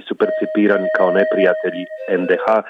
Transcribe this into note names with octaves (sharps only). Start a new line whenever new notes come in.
D#5
C5
B4